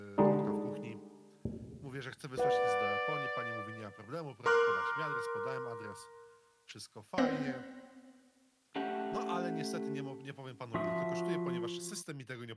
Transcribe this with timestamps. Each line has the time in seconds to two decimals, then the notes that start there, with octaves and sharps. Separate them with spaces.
0.18 D3 G3 G#3 D4 D#4
2.38 B4 D5 F#5
4.46 A#4 C6 D6 F6 F#6
7.18 B3 C4 C5 F#6 A#6
8.76 A3 C#4 G4 F#5
10.74 F3 F4 F#4 E5 D#6